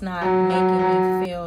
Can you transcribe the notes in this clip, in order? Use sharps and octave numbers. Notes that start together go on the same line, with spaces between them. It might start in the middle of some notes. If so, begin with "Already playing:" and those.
F#3
F#3
F#3